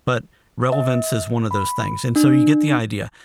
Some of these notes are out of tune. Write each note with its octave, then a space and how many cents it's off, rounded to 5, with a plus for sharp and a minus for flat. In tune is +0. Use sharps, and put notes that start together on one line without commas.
E5 -45
B5 +5
D4 +40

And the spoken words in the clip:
But relevance is one of those things. And so you get the idea